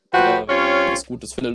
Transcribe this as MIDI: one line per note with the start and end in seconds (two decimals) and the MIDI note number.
0.14 0.37 53
0.14 0.37 65
0.14 0.37 66
0.14 0.37 71
0.14 0.37 79
0.49 0.95 55
0.49 0.95 60
0.49 0.95 61
0.49 0.95 65
0.49 0.95 73